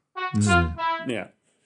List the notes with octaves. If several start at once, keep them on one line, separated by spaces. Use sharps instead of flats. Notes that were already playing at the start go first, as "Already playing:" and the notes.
F#4
F4
E4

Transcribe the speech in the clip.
Ja,